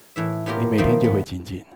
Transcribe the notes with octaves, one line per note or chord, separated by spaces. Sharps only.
A2 E3 E5
A2 B3 F4 G4 A#4
D#3 F3 G3 A3 A#3 C4
B3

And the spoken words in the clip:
你每天就会精进。